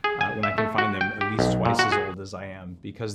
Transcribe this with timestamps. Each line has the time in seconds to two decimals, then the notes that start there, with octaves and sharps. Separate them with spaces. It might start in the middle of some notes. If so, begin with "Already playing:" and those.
0.04 G#4
0.21 G#5
0.43 E5
0.58 A3
0.78 F#4
1.01 G5
1.21 G4
1.39 B1
1.65 A#2
1.79 F#4
1.92 G#4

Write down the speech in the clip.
uh, when I can find them at least twice as old as I am because